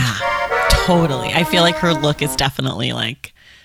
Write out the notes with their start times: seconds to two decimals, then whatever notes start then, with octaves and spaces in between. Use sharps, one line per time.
0.20 C#5 D5 F5 A#5 C6
0.50 A#4 B4 C#5 D5 E5 F#5
0.76 G4 A#4
0.88 D3 F#3
1.37 D#4
2.17 C3